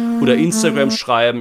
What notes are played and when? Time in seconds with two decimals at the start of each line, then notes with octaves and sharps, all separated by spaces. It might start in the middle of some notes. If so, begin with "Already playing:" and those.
Already playing: A#3
0.51 A3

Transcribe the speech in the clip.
oder Instagram schreiben.